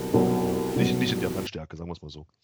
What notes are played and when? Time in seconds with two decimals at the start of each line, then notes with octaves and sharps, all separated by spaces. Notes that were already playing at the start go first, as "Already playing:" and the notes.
Already playing: C2 B2 F#3
0.14 C2 B2 F#3
0.76 C2 B2 F#3